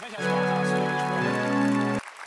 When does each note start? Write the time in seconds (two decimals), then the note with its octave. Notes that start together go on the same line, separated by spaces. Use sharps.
0.17 D3 F#3 B3 G#5
1.19 B2 G#3 C#4 A5